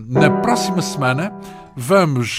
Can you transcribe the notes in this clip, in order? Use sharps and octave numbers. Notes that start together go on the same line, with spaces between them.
E3 G3 F#4 D#5